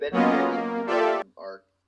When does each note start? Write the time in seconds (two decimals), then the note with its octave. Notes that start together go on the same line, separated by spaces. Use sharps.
0.12 F#3 A#3 B3 C#4 F4 D#5
0.51 A#3
0.87 F4 G4 A4 D5 E5